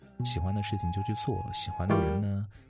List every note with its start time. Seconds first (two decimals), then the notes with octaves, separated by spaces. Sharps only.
0.20 B2 G#5
1.90 E3 G3 G#3 F4 A#4 C#6 D6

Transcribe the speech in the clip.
喜欢的事情就去做，喜欢的人呢。